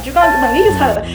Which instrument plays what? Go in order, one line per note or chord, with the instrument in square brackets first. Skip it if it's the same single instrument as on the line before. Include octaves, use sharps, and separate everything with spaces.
[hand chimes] C#5 A5 A6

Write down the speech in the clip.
就讲问题就出搿搭。